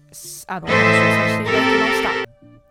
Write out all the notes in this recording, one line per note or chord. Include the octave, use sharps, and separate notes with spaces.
A2 E3 A4 C5 D#5 E5
C4 G4 A4 A#4